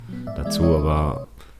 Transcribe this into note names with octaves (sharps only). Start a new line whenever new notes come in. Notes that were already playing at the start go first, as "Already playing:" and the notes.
Already playing: A#2
F#3 B3
G#2 D5 E5
E3 G#3 D5 E5
C3 C#5 D#5